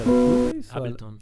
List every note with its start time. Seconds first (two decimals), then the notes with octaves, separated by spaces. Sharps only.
0.06 B3
0.08 B4
0.11 F#4